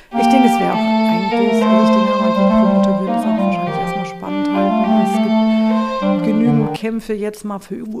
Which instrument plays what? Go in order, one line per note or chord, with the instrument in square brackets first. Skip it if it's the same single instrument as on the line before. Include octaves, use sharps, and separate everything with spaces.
[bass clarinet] A#3 [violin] G4
[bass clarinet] A3 [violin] A4
[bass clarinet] A#3 [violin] A#4
[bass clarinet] A3
[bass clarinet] A3 [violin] C5
[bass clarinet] A3
G3
[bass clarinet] A3 [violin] C5
[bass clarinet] G3
[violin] C5
[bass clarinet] A#3 [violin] D#4
[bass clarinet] A3
[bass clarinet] G3 [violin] F4
[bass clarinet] F3
[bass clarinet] D#3 [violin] G4
[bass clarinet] F3
[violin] D4
[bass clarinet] G3 [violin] F4
[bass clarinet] A3
[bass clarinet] A3 [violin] G4
[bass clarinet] A3 [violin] A4
[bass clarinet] A3
[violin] C5
[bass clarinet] G3 [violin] D4
[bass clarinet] F3
D3
D#3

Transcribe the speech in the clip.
Ich denke, es wäre auch eigentlich, also ich denke mal, die Promoter würden es auch wahrscheinlich erstmal spannend halten. Mhm. Es gibt genügend Kämpfe jetzt mal für